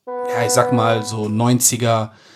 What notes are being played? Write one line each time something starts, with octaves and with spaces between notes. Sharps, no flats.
B3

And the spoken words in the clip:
ja, ich sag mal, so 90er